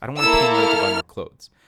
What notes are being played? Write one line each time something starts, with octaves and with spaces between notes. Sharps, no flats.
A#3 E4 A4 E6
F6